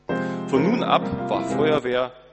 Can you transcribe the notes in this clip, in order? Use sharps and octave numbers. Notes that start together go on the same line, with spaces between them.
C3 F3 G#3 C4 C5
C#3 F3 G#3 C4 A#4
C3 G3 A#3
F4
E4
C3 E3 G#3 C4 F4